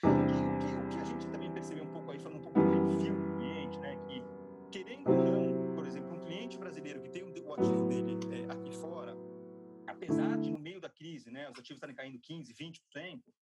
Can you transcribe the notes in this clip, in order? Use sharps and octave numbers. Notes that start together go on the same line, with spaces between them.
E2 C3 G3 D4
F#2 E3 G3 B3
C3 F#3 C4 E4
A2 F#3 B3
D3 A3 E4